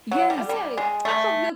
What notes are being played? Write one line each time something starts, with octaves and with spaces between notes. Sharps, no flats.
F#3
G3
G3
G#3
A3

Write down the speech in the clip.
yes I'd be like, I hope your